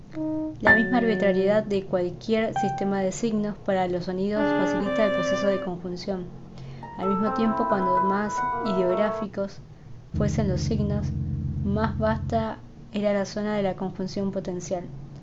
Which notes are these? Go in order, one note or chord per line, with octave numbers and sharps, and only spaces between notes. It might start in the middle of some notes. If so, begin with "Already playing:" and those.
D#4
F#3 A6
G5
D4 G#4
C4 D5
A#5
A4
C4
E4
B4
B4
B4
F#5
A#3
E5
A3
C#5
F1 C#2 D#3